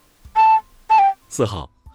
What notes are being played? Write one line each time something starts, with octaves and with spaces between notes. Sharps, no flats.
A5
A5
G5